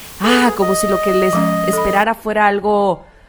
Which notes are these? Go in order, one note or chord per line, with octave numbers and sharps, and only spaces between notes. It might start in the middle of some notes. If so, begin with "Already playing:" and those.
G#4 A4 B4
D#5
F3 G#3 C#4
A4 B5